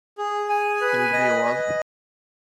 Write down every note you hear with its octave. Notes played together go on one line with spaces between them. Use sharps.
G#4
G#5
B4
D#5
D#5